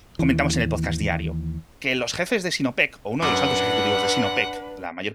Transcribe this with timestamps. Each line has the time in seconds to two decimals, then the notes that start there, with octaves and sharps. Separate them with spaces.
0.19 D#2 E3
3.22 F#2 D4 B4 F#5 D6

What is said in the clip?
comentamos en el podcast diario que los jefes de Sinopec, o uno de los altos ejecutivos de Sinopec, la mayor